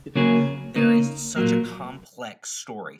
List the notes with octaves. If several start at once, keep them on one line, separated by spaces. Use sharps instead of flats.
C#3 F#3 A#3 C#4 G#4
C#3 A#3 D#4
A#2 F#3 A#3